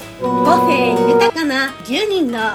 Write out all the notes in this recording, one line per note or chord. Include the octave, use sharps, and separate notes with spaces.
A#2 F#3 B3 B4
A#4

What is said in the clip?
個性豊かな10人の